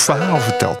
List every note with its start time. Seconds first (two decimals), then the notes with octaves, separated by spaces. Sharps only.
0.07 C3
0.14 A2
0.21 B3
0.28 D#3
0.35 B3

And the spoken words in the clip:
verhaal vertelt